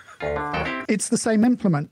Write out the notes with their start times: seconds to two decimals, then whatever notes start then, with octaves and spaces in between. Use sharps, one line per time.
0.20 D2 F4
0.36 D3
0.53 D#2 F#3 G#3 A4 G5
0.65 C4 E4 G4